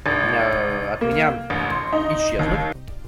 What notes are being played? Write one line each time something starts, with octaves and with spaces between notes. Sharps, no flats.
G#1
A#3
A1
C6
D#4
D#2